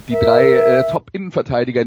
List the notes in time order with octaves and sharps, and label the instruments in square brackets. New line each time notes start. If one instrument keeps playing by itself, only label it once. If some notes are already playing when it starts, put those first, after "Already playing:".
[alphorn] A#4 [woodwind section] E5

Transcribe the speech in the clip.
die drei äh, Top-Innenverteidiger